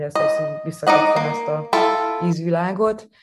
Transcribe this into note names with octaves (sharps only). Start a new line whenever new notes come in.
D#5
D#4 D5 D#5 F#5
A#3
E4 F4 A4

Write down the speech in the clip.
ezt, ezt így visszakaptam ezt a ízvilágot.